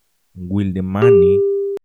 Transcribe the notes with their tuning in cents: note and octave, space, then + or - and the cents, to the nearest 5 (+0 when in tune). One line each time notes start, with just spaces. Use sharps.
G4 +25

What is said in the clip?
Wildemani,